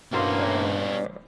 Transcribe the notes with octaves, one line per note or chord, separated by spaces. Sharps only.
G2 B2 A#3 C#4 E4 G4 C5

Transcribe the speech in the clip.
eh,